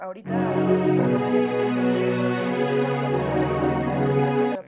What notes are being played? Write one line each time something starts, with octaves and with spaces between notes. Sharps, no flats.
F#2 C#3 F#3 D#4 F#4
B2 B3 G#4
B2 F#3 B3 F#4
C#3 B3 G#4
D#2 C#3 F#3 D#4 F#4
C#3 B3 G#4